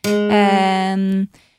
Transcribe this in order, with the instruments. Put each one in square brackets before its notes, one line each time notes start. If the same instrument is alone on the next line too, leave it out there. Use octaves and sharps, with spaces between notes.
[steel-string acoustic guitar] G#3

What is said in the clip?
Em,